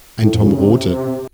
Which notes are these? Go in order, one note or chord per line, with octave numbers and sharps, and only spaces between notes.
A2
F2
C#3
C3